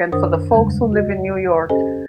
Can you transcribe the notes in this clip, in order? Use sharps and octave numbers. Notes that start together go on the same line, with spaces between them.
F#2 D#3 D4 A#4 C5 D#6
E2 C#3 G3 G#3
F#4 D#5
C#4 G4 A4 C5 D#5 G#5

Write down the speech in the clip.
And for the folks who live in New York,